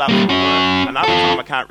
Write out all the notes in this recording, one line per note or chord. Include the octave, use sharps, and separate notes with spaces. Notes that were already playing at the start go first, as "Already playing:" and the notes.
G3 A#3
C#4 F#4
F4 A4